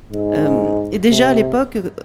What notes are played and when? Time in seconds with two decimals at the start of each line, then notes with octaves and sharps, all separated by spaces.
0.12 G#2
1.10 C3